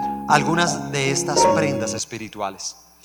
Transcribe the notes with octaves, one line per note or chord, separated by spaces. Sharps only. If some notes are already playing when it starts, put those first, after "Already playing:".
Already playing: C#2 G#5
C#2
C#3 F5
F3
A#4
G#2 C#5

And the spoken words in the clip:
algunas de estas prendas espirituales.